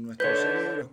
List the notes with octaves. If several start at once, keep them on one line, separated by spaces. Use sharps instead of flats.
D3 B4 C#5 G6